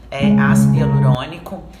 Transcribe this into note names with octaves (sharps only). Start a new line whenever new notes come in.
C#2 C#3 G#3 C#5
C#2 C#3 G#3
C#2 C#3 G#3 A#4